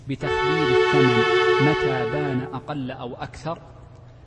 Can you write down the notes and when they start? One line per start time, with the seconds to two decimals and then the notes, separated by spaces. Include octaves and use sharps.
0.23 F#4 A4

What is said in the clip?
بتخبير الثمن متى بان أقل أو أكثر